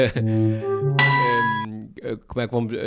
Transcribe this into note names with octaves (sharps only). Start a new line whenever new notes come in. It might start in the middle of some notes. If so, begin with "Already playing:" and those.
A2
G4
C#3
B5
G#6